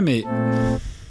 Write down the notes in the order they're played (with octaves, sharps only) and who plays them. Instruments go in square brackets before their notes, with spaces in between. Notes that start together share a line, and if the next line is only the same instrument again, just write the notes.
[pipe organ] A#2 A3 C4 A4